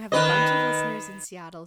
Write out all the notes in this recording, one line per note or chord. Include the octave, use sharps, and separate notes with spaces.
D#3 B4 D#5